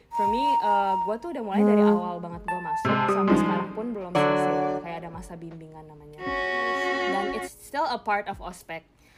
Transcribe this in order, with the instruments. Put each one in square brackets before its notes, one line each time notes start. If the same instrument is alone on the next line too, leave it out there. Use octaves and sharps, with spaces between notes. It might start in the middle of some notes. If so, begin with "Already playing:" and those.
[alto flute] A#5
G#3
[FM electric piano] A5
[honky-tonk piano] C3 G#3
[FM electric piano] G3 [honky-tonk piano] D#6
[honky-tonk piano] D#3 F3 G#3
[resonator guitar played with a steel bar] D3 F#3 D5
[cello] C#4 F#4